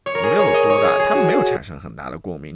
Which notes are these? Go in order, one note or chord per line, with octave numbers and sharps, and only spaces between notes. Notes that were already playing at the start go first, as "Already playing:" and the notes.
C#5
A#4
G#4
C#5
D#5
C#5
G#4
G#4
F#4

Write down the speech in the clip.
没有多大，他们没有产生很大的共鸣。